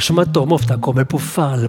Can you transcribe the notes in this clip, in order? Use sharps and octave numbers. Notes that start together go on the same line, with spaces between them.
D#3 C4
D#3
C4
A#2
A#3
C3
D#3 G3 C4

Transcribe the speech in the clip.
som att de ofta kommer på fall